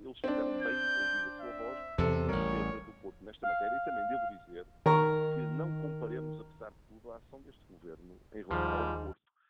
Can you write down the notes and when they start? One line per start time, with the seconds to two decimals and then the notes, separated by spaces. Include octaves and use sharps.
0.24 C4 D4
0.63 G6
1.41 E5
1.98 E2 C3 A4
2.29 A1 G3 A#4 C#5
3.43 F5
4.86 D#3 A#4 A#5 C#6
8.51 D#2 G#2 F3 G3